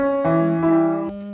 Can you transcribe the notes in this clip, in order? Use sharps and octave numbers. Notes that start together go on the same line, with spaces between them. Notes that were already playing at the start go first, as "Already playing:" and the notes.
Already playing: C#4
E3
E4